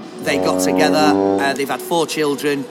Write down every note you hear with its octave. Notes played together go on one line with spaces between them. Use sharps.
F#2
G2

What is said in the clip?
they got together. Uh, they've had four children.